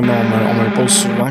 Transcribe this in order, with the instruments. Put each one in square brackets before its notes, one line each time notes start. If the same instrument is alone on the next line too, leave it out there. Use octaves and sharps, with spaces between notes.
[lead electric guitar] G3 G#3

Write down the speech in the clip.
moi, on me, le pose souvent